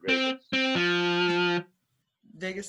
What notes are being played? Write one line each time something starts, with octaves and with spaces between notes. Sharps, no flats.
C4
C4
F3